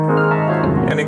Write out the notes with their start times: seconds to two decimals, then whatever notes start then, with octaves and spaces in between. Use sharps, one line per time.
0.16 G#4 F6
0.31 D#5 E5 A5 A#5 C#6
0.47 F4 F#4 C5 C#5 E5 F5
0.64 C2 F2 C#3 F3 F#3
0.77 B2 F#4